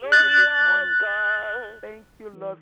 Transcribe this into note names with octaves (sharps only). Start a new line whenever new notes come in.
F#6 A6